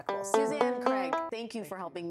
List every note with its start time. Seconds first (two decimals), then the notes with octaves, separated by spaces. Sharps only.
0.09 G3
0.34 A3
0.61 B3
0.86 C4
1.13 E4